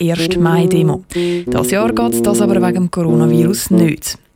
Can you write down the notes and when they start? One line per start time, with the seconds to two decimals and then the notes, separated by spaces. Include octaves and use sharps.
0.18 E3
0.28 F#3
0.35 F3
0.51 F#3
1.15 F3
1.47 B2
1.80 A#2
1.90 A2
2.01 A#2
2.12 A#2
3.08 A#2
3.72 A2